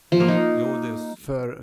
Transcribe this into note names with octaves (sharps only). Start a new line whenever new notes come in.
F3
A#3
D#4